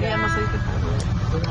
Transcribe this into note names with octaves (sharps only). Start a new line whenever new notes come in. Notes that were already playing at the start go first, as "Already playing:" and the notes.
E4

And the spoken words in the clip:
Ya no soy jefa.